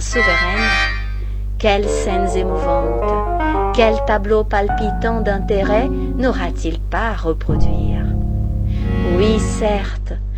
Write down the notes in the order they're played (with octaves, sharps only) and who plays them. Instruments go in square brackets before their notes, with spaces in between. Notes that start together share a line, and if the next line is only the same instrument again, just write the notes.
[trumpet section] G4 E5 C6
G3 C#4 D#4 F5 G5 D6
[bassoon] D2
F4
A2
D#3
C#4
A#2
G#3
F4
D#4
G3
C#4
[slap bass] A#1 D#2 A2 [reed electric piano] F#5
[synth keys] C4 C#4 F#4
[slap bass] C#2 G#2 F3
[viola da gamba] F#3 A#3 C#4